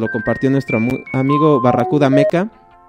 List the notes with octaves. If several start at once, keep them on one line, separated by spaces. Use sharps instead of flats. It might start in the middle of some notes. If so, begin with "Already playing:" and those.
G6
A#6
D7
C#7
C6
F#5
F#4
D#5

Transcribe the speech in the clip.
lo compartió nuestro amigo Barracuda Meca